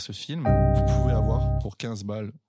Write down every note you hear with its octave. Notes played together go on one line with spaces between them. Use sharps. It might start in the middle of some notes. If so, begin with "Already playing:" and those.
B1 G2 C3 D#5 G5